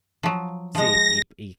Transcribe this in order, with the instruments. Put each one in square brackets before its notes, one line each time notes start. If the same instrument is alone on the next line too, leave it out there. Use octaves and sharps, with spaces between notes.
[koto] F3 F#3
[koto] F3 G#3 [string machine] A#6